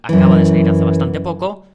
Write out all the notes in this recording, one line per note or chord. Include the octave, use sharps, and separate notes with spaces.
F#2 E3